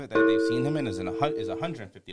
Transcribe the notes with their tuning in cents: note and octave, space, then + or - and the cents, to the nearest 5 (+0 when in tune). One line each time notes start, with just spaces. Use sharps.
E4 +0 A4 +45